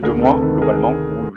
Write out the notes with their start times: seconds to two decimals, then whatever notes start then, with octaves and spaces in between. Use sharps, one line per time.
0.03 D2 G#4 A#4
0.22 C3 A4 B4
0.42 D#3 A4 B4
0.62 G#4 A#4